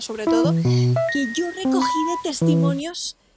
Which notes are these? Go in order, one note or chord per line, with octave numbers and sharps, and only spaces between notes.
E4
E3
B2
E5
A#6
C4
B5
E3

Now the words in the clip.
sobre todo, que yo recogí de testimonios